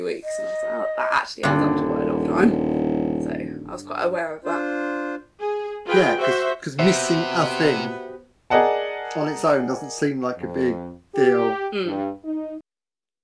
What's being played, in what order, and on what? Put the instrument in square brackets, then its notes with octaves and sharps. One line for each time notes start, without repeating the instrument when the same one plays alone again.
[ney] D#5
[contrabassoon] D#1 [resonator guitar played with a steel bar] G2 D3
[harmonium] D4 F4 C5
[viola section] G#4
F4 G#4 B4 G5
F#4 C5 E5
[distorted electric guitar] C3 [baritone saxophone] B3 [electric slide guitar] F#4 G4 C5 [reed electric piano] E5
[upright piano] G#4 A#4 D5 D#5 F#5 A5
[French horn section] F2
G4
G2
D#4